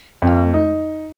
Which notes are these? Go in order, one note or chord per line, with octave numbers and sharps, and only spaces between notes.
F2
D#4